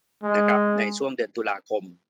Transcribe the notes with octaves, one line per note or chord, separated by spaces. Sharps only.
G#3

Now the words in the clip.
นะครับในช่วงเดือนตุลาคม